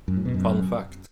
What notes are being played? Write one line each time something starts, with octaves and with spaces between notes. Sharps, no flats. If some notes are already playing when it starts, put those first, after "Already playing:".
F#2
A2
B2
F#2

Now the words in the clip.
Fun fact.